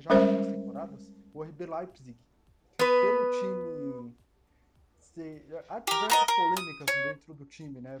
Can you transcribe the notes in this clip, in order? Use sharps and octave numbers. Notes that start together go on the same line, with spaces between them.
G3 G#3 C#4 A#4 C5 E5
B3 B4
G4 A#4
B3 A#4 D#5
A#4
D#6
C#5